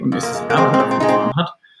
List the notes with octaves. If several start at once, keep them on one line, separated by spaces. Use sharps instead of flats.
F2
A#3
G#3
A#3
G#3 C4
C4
A#2
C4
G#3 D#4
C4